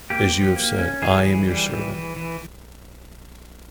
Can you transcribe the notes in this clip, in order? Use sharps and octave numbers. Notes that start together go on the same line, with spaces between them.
A#3 G4
F3
A#3
C#4
E3 G#4
E3
G3
E3
E3
E3